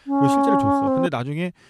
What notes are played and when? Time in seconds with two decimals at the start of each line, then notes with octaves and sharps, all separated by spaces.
0.07 C#4
0.87 C4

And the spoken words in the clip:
그리고 실제로 줬어. 근데 나중에